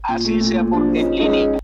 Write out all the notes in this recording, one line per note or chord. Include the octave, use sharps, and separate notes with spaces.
A#2
A3
A#2
A#2
F3 D4
F3
C#4 D#4
F3
G#3 C#4 D#4
G#3